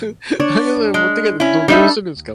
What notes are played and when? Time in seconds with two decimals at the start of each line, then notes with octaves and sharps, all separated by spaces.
0.40 D4 C#5 D5
0.94 G#3
1.40 C#4 E4
1.68 G3 D4 D#4 A4 E5